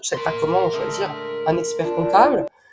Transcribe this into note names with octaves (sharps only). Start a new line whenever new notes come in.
A#4 C6
D3 G#3 A3
D4 F4
E4